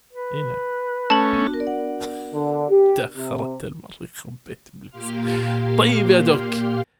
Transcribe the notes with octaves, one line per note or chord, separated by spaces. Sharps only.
B4
A3 C#4 A5 F#7
D3
G4
C3
A#2 A#3 G4 F5 C6 F6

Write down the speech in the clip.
إي نعم. تأخرت المره يخرب بيت إبليس. طيب يا دوك.